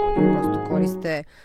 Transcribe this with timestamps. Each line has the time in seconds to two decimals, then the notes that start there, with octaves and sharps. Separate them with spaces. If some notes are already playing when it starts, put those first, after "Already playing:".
Already playing: G#4
0.16 D#3 F#3
0.44 G#2
0.71 F#3